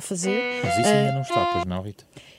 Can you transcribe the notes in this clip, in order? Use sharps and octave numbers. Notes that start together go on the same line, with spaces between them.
B3
F5
F4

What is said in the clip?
fazer. Mas isso ainda uh, não está, pois não, Rita?